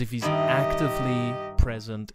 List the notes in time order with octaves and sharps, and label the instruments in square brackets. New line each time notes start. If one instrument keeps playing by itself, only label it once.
[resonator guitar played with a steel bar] G2 D#3 [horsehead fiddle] G4 D#5 [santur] E5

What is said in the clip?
if he's actively present